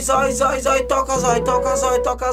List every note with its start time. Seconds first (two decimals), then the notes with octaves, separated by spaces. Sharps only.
0.15 D3 A3 C#4 B4
0.65 B4
1.16 E3 G3 C#4 B4
1.29 A4
1.42 B4
1.54 C#5
1.67 C#5
1.84 B4